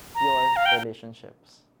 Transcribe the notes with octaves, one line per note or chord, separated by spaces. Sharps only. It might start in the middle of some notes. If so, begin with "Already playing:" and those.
A#5
F5
G5